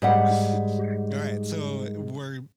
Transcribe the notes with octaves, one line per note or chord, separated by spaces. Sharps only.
G#2 G3 F#5